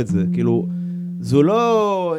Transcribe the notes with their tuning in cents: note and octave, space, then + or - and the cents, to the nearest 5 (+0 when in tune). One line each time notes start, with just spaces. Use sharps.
F3 +15